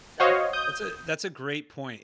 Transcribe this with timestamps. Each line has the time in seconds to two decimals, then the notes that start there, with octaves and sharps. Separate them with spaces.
0.20 F#4 C5 C#5 D#5 F5
0.53 D#6 G6